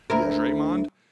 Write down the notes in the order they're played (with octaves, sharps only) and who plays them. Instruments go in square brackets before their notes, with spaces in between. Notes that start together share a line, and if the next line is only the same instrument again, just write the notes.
[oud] D2 E4 A#4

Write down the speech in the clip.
Yeah, Draymond